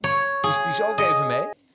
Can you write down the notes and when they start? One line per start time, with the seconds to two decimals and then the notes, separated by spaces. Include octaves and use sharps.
0.04 C#5
0.44 G#4
0.98 D#5